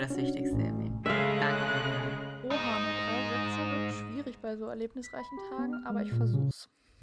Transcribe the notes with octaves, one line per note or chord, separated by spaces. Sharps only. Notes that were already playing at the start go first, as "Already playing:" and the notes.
C#4 D4 F#4
A1
C#3 G#3 A3 E5 F5 F#6
G#2 D#4
B6
B5
G4
B3
F6
G#3
A#2
C#3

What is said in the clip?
das Wichtigste erwähnen. Danke, Ariane. Oha, nur drei Sätze wird schwierig bei so erlebnisreichen Tagen, aber ich versuch's.